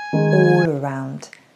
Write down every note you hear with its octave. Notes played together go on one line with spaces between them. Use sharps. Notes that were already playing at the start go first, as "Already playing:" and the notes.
Already playing: G#5
D#3 G#3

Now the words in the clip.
all around